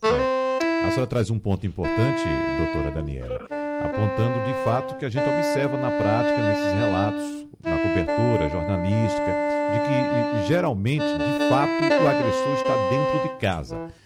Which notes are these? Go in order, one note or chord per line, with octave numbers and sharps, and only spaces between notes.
A3
B3
C4
E4
E4
D4
C4
D4
D4
E4
D4
D4
D4
D4
D4
D4
E4
E4
D4
C4
D4
C4
C4
E3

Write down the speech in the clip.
É. A senhora traz um ponto importante, doutora Daniela apontando de fato que a gente observa na prática, nesses relatos, na cobertura jornalística, de que geralmente, de fato, o agressor está dentro de casa.